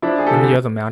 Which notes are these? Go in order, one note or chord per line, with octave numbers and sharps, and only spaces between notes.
F3 D4 E4
G#4
G4 A4
D3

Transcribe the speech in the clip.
你们觉得怎么样？